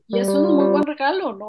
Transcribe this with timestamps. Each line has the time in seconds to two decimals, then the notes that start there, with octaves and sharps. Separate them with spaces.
0.13 G3
0.28 G3
0.44 F4
0.60 G3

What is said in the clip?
y es un muy buen regalo, ¿no?